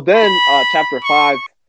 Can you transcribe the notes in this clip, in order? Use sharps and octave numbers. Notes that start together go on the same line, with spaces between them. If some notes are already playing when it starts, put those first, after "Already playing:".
B5
C#6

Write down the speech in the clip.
then uh chapter five,